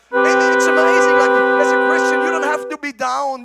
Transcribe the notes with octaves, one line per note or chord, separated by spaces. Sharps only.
C4 G4 B4